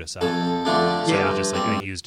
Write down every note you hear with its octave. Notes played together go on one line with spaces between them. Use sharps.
F2 A4
D3 F3 A3 D4
G2
G3 C4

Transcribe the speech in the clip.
us up. So it Yeah. was just like I used